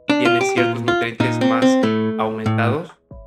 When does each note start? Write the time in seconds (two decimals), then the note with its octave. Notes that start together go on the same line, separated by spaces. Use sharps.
0.10 D4
0.25 F4
0.41 G4
0.57 A#2 F4
0.88 F4
1.20 A#2 D#4
1.41 C4
1.62 C4
1.83 A2 A3
2.46 A2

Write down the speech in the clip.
tiene ciertos nutrientes más aumentados